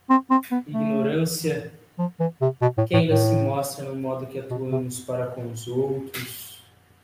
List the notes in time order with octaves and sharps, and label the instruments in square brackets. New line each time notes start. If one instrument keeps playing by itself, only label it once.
[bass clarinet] C4
C4
B3
A3
F3
E3
C3
B2
A2
A2
A2
B2
C3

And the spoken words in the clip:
ignorância que ainda se mostra no modo que atuamos para com os outros,